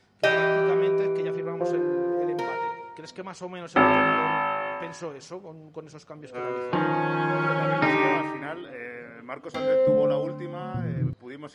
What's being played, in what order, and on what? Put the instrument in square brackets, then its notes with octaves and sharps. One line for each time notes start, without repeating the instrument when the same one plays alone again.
[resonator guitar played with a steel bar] E3 G4 D#5
[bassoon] F3
[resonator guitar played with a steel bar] A#4
[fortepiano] G#1
[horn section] B2
[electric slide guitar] D#3 F3 [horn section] C#4
[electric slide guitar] D3 D#4 [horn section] G4
[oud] C4
[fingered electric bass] D3 A3 D4
A#2 E3
F#2 C3 D#3